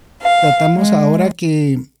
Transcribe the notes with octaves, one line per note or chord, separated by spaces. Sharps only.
F5
G#3